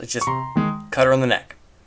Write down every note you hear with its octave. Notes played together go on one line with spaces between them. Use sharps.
C#6
C3 A#5 C6
D#3 G#3